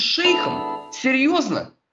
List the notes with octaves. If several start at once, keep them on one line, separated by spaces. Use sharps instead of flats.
G#1 B3 D4 E4 A4 F7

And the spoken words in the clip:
шейхом? Серьезно?